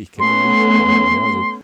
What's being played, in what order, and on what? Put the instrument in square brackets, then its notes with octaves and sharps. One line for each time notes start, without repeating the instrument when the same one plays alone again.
[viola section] A3 B3 C#4 [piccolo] C6